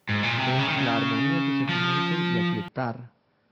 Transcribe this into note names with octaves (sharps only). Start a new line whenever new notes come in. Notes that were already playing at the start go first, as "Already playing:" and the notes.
G#2
A#2
C3
C#3
D#3
C#3
F3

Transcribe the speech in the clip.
es la armonía en tus sentimientos y aquietar